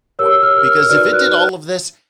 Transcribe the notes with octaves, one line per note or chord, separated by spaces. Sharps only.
G4 A#4 C#5 E6
F6
F6
D#4 F#4 B4 D5 F6
F#6